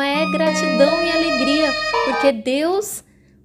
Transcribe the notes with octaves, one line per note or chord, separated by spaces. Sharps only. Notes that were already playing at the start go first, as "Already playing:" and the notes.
F#3 D#6
D#4 D#5
D#1 E5
A#4 D5 B5 C6
G5 G#5 D#6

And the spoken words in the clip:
é gratidão e alegria, porque Deus